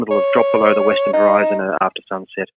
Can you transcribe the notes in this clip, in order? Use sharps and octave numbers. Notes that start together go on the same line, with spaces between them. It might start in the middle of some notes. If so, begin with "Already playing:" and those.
C#5
D#4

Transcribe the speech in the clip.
It'll have dropped below the western horizon uh, after sunset.